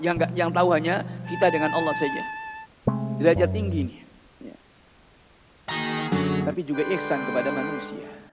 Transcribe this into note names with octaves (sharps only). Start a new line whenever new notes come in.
B2 F3 G3
A5
C3 G#3 A3
F#2
D#3 A#3 F#4 G#4 A#5
F#2 D3 F#3
D3 G#3 D4 B4 D5 G5 C6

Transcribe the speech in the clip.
Yang, yang tahu hanya kita dengan Allah saja. Derajat tinggi ini. Ya. Tapi juga ihsan kepada manusia.